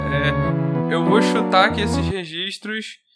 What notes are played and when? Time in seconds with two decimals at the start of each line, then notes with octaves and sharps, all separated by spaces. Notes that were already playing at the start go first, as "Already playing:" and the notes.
Already playing: D2 C#5
0.13 C#3
0.44 E3
0.75 B3
1.06 F#3 D4
1.37 A#3
1.70 E2
1.93 C#4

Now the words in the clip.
É, eu vou chutar que esses registros,